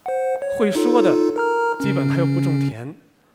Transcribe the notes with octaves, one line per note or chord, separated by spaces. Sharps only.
C5 F#5
C#5
D#4 F4 A4
A#4 A#5 F6
C#3 C#4